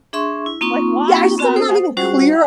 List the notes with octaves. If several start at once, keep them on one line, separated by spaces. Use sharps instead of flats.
D4 G#4 E5 C6 C#6
E4
A#3 C4 D#4 F4 C#6
B3 C4 F#4
A4 C5 D#6
G3 C#4 F4 F#4 C5 F#5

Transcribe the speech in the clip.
like why? Yeah, I'm still I not even clear that?